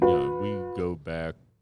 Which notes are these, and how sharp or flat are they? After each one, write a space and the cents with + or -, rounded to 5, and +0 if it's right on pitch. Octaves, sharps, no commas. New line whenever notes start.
F4 +45 B4 +0